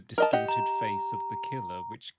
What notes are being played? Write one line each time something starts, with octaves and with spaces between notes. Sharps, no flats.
A#4 D#5 A5
G4 D#5 F#5
A#5